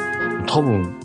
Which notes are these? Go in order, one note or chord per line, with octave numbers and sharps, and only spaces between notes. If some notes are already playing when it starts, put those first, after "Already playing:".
Already playing: C3 F4 G#4
F3 A#3 F4
A#4
C3 C5